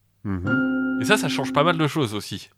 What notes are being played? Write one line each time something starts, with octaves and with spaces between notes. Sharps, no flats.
D2 C4 F6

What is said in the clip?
Mhm. Et ça, ça change pas mal de choses aussi.